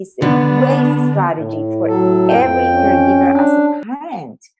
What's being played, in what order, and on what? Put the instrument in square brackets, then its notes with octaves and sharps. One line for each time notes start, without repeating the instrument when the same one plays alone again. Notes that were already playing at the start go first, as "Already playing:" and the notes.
[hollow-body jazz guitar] D3 [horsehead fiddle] B3 D4
[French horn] A2
[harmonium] F#3 A4
F2 G5
[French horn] C#4
[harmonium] D4